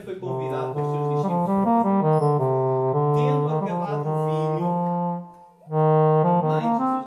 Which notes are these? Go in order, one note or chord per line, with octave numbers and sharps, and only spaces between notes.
C3
D3
G3
F3
G3
A#3
G3
D#3
D3
C3
D3
D#3
G3
F3
D3
D#3
F3
D#3
F3
D#3
A#3
C4